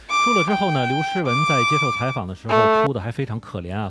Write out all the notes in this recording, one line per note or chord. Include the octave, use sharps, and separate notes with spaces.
D6
G5
D6
A3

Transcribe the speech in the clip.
输了之后呢，刘诗雯在接受采访的时候哭得还非常可怜啊。